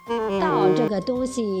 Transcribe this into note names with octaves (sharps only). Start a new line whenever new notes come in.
A#3
A3
G3
F#3
D#3 F#4